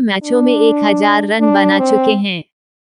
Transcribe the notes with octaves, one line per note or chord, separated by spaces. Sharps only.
D4
D4
C4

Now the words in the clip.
मैचों में एक हज़ार रन बना चुके हैं।